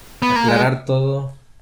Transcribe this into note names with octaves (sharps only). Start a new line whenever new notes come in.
B3
A#3
G#3